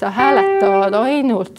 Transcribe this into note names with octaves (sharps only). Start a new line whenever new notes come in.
G4